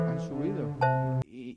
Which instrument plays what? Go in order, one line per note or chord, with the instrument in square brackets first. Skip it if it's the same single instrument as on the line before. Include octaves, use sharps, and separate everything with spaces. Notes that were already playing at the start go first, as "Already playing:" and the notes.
Already playing: [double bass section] E3 [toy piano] A4 C5 E5
[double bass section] D3
[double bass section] C3 [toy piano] C5 E5 A5